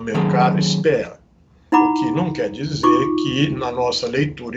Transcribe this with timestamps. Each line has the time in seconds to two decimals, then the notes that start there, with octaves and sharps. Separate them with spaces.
0.14 D#3 F#3 A#3 C#4 G#4 A4
1.72 D#4 E4 F#5 A#5 B5 D6
2.83 D#4 F4 C#6 D6